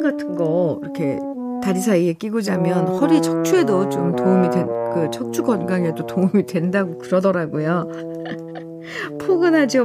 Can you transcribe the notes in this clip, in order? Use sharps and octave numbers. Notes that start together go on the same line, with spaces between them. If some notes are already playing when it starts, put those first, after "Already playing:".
Already playing: D4
C#4
B3
F#3
E3
C#3
B2
A#2
A#2
A#2
B2
E3
D3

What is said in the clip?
같은 거 이렇게 다리 사이에 끼고 자면 허리 척추에도 좀 도움이 된, 그 척추 건강에도 도움이 된다고 그러더라고요. 포근하죠.